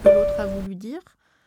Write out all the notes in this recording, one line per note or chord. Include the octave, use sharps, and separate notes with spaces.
D5